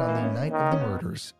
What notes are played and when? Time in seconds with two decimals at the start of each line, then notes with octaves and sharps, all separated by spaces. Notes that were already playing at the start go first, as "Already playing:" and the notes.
Already playing: E3 D#4
0.08 A#3
0.16 B3
0.23 C#4
0.51 D#3
0.71 C#4
0.81 B3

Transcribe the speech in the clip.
on the night of the murders,